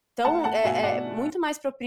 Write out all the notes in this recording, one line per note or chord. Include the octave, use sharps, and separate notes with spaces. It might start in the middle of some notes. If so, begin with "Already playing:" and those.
A3 F#5 A5
A3 F#5 A5
B2 E5 G#5
B2 D5 F#5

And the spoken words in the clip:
estão é, é, muito mais